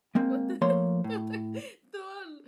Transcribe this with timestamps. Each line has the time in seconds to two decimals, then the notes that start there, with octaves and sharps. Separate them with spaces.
0.15 G#3 A#3 C4
0.62 F3 A3 A#3 C5 C#5 C6
1.04 A2